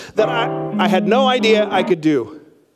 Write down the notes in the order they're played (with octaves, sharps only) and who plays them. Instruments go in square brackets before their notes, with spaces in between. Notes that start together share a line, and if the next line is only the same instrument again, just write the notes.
[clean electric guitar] D#3 D4 E4 G4 C5 C#5
G#3
G3 G#3 D4
A3 A#3 D4 D#5 A#5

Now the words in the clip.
that I, I had no idea I could do,